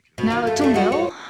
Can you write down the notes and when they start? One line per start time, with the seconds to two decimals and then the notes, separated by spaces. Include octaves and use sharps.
0.18 B2
0.30 D#3 F4
0.47 A3
0.59 A3 D4 G4
0.74 G#3 F#4
0.92 C#5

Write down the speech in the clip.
Nou, toen wel.